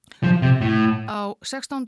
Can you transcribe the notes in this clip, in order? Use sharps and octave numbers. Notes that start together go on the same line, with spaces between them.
F3
C3
A2